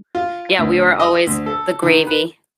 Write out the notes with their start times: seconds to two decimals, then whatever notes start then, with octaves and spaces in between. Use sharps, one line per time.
0.15 F4
0.59 D2
1.00 D#5
1.27 D2
1.46 A4
1.83 D#3
2.07 B4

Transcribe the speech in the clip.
Yeah. we were always the gravy,